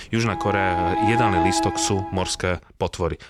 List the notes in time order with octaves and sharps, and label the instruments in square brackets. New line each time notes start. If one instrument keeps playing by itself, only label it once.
[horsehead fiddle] E4 G#5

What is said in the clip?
Južná Korea jedálny lístok sú morské potvory.